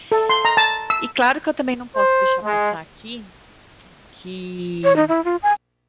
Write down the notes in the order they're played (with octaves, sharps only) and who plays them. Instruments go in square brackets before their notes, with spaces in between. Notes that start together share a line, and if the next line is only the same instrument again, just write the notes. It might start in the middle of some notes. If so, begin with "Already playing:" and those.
[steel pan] A4
C6
A#5
A5
E6
[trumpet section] C5
G#3
[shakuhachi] C#5
D#4
E4
F4
G#5